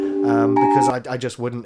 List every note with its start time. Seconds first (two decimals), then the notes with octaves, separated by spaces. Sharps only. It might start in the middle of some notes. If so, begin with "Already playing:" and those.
Already playing: D4 G4
0.56 G#5 A#5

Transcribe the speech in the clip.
Um, because I, I just wouldn't.